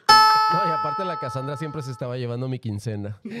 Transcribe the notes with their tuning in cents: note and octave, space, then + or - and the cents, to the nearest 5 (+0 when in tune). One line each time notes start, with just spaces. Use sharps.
A4 -20